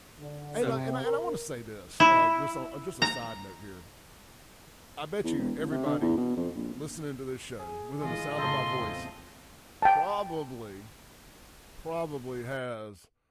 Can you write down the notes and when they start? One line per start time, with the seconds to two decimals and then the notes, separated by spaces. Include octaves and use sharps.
0.19 D3
0.61 C3
1.04 A#4
2.00 E4
3.02 A#5
5.24 E2
5.39 E1
5.59 A1
5.72 C3
5.86 D3
6.02 E2
6.17 B2
6.37 F2
6.55 A#1
7.59 G#4
8.01 A2 D#3 E3 G#3 F4 D#5
8.38 F#2 A2 C#3 D#4 A4 A5 C6
8.73 E2 A3 C4
9.82 G5 A5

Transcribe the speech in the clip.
And, So- uh, and, I- and I want to say this, uh, just on just a side note here. I bet you everybody listening to this show, within the sound of my voice, probably, probably has